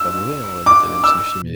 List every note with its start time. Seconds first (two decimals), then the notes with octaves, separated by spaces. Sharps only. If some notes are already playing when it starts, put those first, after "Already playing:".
Already playing: E6
0.66 D6
1.04 E6